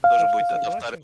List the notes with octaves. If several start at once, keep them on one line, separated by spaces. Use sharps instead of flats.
F5